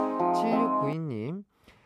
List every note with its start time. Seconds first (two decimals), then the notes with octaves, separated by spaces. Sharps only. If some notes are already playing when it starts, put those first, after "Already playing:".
Already playing: G#3 C4 D#4
0.19 F3
0.52 G#3 C4 D#4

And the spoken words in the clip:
7692님,